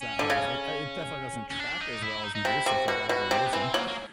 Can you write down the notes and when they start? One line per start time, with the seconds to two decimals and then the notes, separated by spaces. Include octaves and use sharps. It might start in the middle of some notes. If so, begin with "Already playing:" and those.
Already playing: C#4
0.19 D3
0.30 C#3
1.50 C#4
1.59 D4
1.80 D#4
2.02 E4
2.24 D#4
2.35 D#4
2.45 C3 E4
2.66 C3 F#4
2.88 B2 F#4
3.09 B2 F#4
3.31 C3 C4
3.46 B3
3.53 E3 C4
3.74 F#3 A#3
3.88 A#3